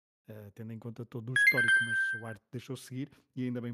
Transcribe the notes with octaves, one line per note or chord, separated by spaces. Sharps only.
G#6
C7
G6
G6